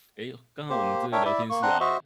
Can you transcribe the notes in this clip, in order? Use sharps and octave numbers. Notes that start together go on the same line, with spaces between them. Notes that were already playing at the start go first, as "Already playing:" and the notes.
A#3 G4 C5
D4 A#4 C#5 E5 G5
E4 D5 E5
A#3 C#6
C4 D4 F#5 A#5 C6 F#6
F#4 C5 D#5 E5 C#6